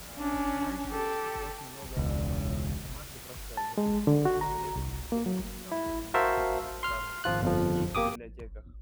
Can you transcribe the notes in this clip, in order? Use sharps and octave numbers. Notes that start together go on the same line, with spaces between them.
C#4 D4
G4 A4
E1 C#2
A5
G#3
D3
F#4
A#5
C2
A#3
F#3
E4
F#4 A#4 C5 E5 F5 A5
C6 F6
G#1 F3 F4 F#6
G1 F2 F3
A#3 G4 D6 D#6